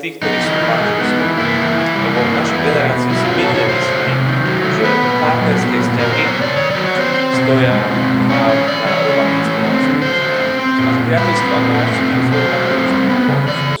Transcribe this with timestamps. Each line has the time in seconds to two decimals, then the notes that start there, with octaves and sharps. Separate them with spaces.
0.22 B3 D#4
0.42 E3
0.61 E3
0.80 G#3
1.00 B3
1.19 E3
1.38 A#3 E4
1.57 E3
1.76 E3
1.95 G3
2.15 A#3
2.34 E3
2.53 B3
2.72 B2
2.92 B2
3.10 F#3 E4
3.25 F4
3.30 B3
3.39 A4
3.49 B2 C#5
3.68 F#3 C5
3.88 A3
4.07 C3
4.26 D#3
4.45 F#3
4.64 A3
4.83 B3 B4
5.03 A#2
5.22 A#2
5.41 F#3
5.61 B3
5.80 A#2
5.99 F#3 A#4
6.13 C5
6.18 B3
6.27 C#5
6.37 C3 D5
6.56 D#3 C#5
6.71 F#3 D5
6.85 C#5
6.95 B3 C5
7.14 C4
7.33 B2
7.52 B2
7.71 G#3
7.91 C4
8.10 B2
8.29 C#4 C#5
8.48 E3 C#5
8.67 E3 D5
8.86 G#3 C#5
9.06 C#4
9.25 E3
9.45 A3
9.63 C4
9.83 D3
10.02 F#3 C5
10.21 A3
10.40 C4
10.59 C4
10.79 A#2
10.98 A#2
11.17 G3 B4
11.36 C4
11.55 A#2
11.75 A3
11.94 C4
12.13 B2
12.32 F#3 C5
12.51 A3
12.71 C4
12.90 G3
13.09 B3
13.28 C#3
13.48 E3 D5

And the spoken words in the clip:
tých, ktorí sú v manželstve. Lebo naša generácia si milne myslí, že partnerské vzťahy stoja na romantickej láske. A že priateľstvo, ak máš s tým svojim partnerom, tak to je bonus, to je